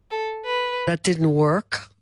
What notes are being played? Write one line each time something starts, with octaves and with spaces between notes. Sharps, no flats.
A4
B4